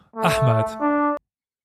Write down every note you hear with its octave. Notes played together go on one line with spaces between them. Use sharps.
A3
D4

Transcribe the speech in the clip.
Ahmad.